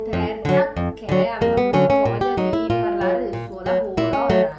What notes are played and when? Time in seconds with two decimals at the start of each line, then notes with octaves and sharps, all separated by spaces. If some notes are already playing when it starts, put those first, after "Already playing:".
Already playing: A3
0.13 F2
0.45 D3 F#3
0.77 F2
1.09 D3 F#3
1.41 F2 A#3
1.57 B3
1.73 D3 F#3 C#4
1.90 C#4
2.05 A#2
2.21 G4
2.37 F#3 D#4
2.53 E4
2.70 A#2 F4
3.01 F#3
3.33 A#2
3.66 F#3
3.97 A#2 E4
4.13 C#4
4.30 F#3 A3